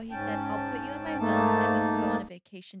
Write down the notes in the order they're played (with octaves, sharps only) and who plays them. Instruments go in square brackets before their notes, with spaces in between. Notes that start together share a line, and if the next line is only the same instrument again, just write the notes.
[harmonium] G#2 C#4 G5 A5
G#2 A3 A#3 D#4 A5